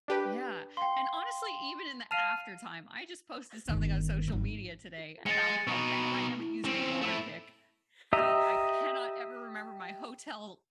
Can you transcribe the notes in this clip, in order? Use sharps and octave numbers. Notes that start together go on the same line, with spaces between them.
D4 G4 B4
F5 G5 C6
F5 A5 F6 C7 D#7 F7
G1 D#3
G#1 G3
G#3 A6 C#7
B2 D#4 C#6
E4
C4 C#4
A3 E4
G4 D#5 E5 A#5